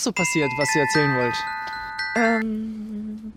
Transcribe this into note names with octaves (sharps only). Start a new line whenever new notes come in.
B5 C7 E7
A5
B6
A5 A6
D#6 G6 B6
A5
F#6
F#6
F#6 G6 B6
A6 C7
F#6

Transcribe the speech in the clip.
so passiert, was ihr erzählen wollt? ähm,